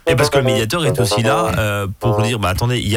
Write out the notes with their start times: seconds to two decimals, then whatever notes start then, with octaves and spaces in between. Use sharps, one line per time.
0.07 E3
0.19 D3
0.33 C#3
0.45 C3
0.84 F#2
0.97 G2
1.11 G#2
1.24 A2
2.02 G#2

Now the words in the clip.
Et parce que le médiateur est aussi là euh, pour dire, bah attendez, il y